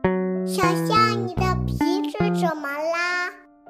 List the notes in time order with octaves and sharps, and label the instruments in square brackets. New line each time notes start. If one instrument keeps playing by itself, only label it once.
[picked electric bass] F#3
E3
A#2
B1
D4
F3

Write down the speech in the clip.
小象，你的鼻子怎么啦？